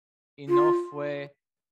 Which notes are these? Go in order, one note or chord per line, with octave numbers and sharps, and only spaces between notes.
F4